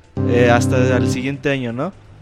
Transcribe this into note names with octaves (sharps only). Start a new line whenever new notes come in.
G2 C3